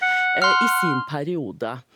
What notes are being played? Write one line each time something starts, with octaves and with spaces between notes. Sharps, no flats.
F#5
F#5 C6 F6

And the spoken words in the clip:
eh, i sin periode.